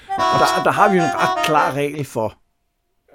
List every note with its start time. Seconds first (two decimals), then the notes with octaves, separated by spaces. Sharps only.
0.10 G4
0.18 E4 F#4
0.77 F4 G4
0.97 F4 G4
1.16 E4 F#4
1.35 D#4 F4
1.55 C4 D4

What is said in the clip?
Ja, og der, der har vi en ret klar regel for,